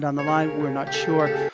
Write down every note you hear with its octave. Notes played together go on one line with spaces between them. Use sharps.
C#5
C#3 A#4
C#3
C#3
C#3
G4
C#3 A4
C#3
G4
C#3 A4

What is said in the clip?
down the line, we're not sure.